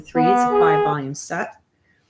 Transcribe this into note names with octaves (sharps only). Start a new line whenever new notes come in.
B3
G#4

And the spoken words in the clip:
3, it's a five volume set,